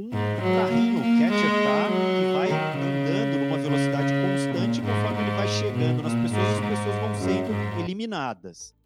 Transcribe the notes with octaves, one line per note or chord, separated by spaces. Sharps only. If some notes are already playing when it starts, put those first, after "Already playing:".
G#2
F#3
A#3
A#3
G#3
F#3
D#3
C#3
C#3
C#3
A#2
G#2
G#2
B2
A#2
G#2
G#2
F#2
G#2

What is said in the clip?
um carrinho, catcher car, que vai andando numa velocidade constante conforme ele vai chegando nas pessoas, as pessoas vão sendo eliminadas.